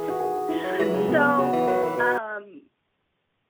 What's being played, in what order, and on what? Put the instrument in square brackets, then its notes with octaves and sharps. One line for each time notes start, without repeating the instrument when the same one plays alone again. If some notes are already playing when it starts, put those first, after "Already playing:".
Already playing: [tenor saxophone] E3 [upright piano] G#4
[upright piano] F#4
G#4
[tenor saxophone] E3 [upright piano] E4
[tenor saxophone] F#3
[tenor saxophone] E3 [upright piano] G#3
[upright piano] F#3
[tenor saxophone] C#3
[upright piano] G#3
B3
[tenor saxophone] C#3 [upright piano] F#4
[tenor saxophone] E3
[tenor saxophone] F#3 [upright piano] B4
[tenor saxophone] E3 [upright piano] B4
[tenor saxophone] B2 [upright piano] F#4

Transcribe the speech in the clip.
so, um,